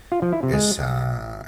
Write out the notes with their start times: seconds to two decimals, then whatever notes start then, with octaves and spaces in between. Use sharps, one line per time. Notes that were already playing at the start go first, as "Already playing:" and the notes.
0.12 F4
0.22 F3
0.33 E4
0.43 C3
0.53 G#3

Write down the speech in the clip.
esa,